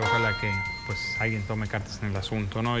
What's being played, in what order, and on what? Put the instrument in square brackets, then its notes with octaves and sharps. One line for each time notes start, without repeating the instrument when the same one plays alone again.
[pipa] A#3 A#4 [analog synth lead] C7